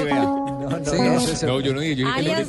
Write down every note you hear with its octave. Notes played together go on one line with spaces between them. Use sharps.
C#4
B3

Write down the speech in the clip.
y vea. No, no, no. ese es el- No, yo no dije, yo el Alias-.